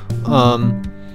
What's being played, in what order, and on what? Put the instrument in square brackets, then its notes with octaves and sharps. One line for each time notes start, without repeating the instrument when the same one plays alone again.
[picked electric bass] A#2
A#3
A#2
G3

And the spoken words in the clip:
嗯